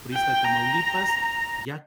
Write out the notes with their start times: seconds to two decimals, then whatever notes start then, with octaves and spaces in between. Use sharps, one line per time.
0.13 G5
0.43 A#5